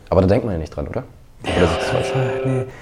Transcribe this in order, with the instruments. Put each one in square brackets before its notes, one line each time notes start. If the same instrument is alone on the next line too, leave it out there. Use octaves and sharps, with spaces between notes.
[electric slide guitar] G4 C5 C#5 D#5 E5 F#5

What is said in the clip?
Aber da denkt man ja nicht dran, oder? Oder Ja, sehe ich das falsch? Nee.